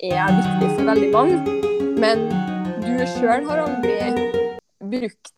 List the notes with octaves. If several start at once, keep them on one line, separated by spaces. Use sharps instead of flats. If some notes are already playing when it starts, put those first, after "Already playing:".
D#3
F#3
D#3
G#4
C#4
G#4
D#3
C#4
G#4
G#4
C#4
G#4
D#3
F#3
D#4
F3
F3
F3
B3
A#4
F3
B3
A#4
B3
A#4
A#4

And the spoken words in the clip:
er viktige for veldig mange, men du sjøl har aldri brukt